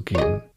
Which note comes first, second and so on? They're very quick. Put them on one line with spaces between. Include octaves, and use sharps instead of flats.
C#5 D#5 G#4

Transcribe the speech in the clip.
gehen.